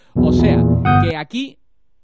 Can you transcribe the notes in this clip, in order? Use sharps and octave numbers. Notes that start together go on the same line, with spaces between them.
B1 E2 B2
E2 A#2
G1 F#5 D#6 G6